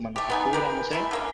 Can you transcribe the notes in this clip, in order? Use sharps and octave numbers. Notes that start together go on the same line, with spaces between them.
A3 G4
B3 D#4 G#5
G4 A#4 B4
G#3 A3 E4
D3 A#3 C#4